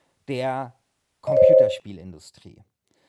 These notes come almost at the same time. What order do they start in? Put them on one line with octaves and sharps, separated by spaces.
D#5 C#5 C5